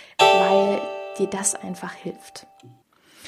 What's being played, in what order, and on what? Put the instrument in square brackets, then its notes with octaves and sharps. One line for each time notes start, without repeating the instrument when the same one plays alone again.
[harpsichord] G4 A4 D5 E5 A5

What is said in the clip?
weil dir das einfach hilft.